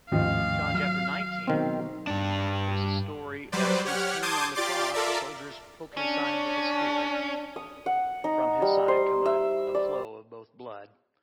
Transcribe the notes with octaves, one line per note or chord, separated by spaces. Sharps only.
A1 D#2 G#2 D#3 F3 D#5 F5
F#3 F6
B2 D#3 C4
G2 D4
F#3 G3 B4 C5 D5
G4 C#5 F#5 F6
A5 C6 D6 D#6 G6 G#6
F4 G4 D5 C6 D6 A6
F4 A4 A#4 D5 E5
C#4 D4
D#6
F#5
D#4
G3
C5
E5
D5